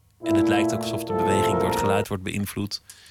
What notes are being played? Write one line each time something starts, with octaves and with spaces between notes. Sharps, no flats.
A#2 A3 E4
C2 A#2 F3 A3 A4
A#4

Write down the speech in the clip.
En het lijkt ook alsof de beweging door het geluid wordt beïnvloed.